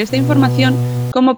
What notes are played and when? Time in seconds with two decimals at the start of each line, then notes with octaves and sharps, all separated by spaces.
0.11 B2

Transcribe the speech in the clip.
esta información como